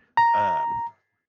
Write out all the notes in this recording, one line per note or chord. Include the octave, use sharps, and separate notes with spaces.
A#5